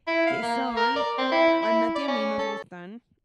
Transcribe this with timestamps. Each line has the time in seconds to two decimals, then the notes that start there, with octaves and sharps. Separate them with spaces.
0.07 E4
0.26 F5
0.42 A#3
0.76 A#4
0.96 D5
1.18 C4
1.32 E4
1.62 E4
1.95 D5
2.08 C#4
2.39 A4